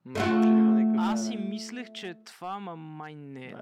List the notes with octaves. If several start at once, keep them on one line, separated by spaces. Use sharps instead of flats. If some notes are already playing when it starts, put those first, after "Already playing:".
A3 F4 F#4